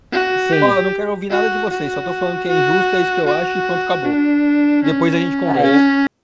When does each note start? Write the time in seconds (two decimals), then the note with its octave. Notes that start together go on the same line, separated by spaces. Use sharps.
0.12 F#4
0.52 G4
1.30 F#4
1.69 F#4
2.48 F#4
3.26 F#4
4.05 D4
4.83 C#4
5.62 C#4